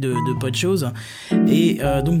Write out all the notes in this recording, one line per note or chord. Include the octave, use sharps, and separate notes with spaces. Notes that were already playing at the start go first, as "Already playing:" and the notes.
D#3 B5
A2
F3 F#3 A3 D4 E4 F#4
A1 D3 G#4 F#5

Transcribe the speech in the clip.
de, de Podchose. Et euh, donc